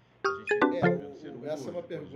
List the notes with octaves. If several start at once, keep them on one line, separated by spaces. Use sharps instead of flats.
G4 C#6 D#6 F6
G#4 A6 D#7
C4 D4 F#4 G4 B4 A5
C#3 F3 F4 A4 C5